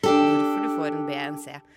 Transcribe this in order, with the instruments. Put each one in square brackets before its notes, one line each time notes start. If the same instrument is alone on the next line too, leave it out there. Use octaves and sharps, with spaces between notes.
[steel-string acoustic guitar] D4 G4 A4